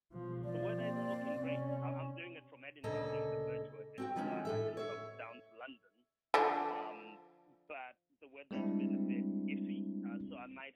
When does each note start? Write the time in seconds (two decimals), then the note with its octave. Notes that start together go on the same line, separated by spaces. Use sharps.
0.12 B2 F3
0.45 F3 D5
0.76 A#3 C4
1.40 C3 C#4
2.84 D2 A#2 C#3 A#3 A4 D#5
3.98 C4 F#4 G5
4.16 D3 D#3 F3 G#3 A#3 C#4
4.45 A2 A4 E5
4.77 C#5 E5
6.34 D3 F3 D4
8.51 G3 G#3 C4 D4 E4